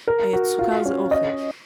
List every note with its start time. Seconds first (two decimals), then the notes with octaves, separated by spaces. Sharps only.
0.08 A#4
0.33 F#4
0.59 F4
0.85 C#4
1.11 D#5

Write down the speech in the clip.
אה, סוכר זה אוכל.